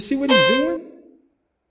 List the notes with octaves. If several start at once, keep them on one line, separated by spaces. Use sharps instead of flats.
C5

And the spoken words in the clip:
see what he's doing?